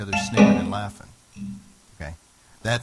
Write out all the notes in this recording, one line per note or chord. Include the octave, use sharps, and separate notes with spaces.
F5 A5
C3 E3 G#3 B3 B4 D5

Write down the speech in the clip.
other, snickering and laughing. Okay? That